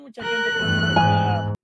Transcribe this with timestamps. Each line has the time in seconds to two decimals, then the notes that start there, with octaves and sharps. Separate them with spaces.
0.22 A#4 F#6
0.62 E2 G2 A3
0.96 G#2 G#5